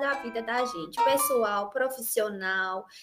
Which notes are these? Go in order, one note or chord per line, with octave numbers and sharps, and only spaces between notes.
E4 G5
C#5 D#6
A#4 E5 F5 A#5
D5 C6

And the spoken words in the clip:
da vida da gente, pessoal, profissional,